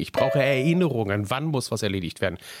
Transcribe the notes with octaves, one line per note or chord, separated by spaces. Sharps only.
C#5 D5 E5